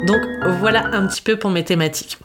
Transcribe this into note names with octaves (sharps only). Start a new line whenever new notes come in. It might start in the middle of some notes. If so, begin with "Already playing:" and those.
Already playing: D#2 B3 A#6
B3 G#6
C#3 F6
F6
C#2
F#6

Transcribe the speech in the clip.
Donc voilà un petit peu pour mes thématiques.